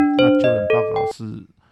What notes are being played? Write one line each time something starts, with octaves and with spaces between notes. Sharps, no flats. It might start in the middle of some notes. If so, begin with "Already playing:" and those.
Already playing: D4
C5
D#5
A4
G5